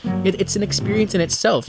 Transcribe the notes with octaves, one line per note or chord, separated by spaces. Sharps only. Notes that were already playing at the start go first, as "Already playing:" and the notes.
G2 F#3 A#3
F1
C#2
F2 A2 C3
F1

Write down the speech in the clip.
It, it's an experience in itself.